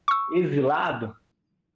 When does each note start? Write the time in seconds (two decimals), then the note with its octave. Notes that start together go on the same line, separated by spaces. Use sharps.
0.08 C#6 E6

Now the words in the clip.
exilado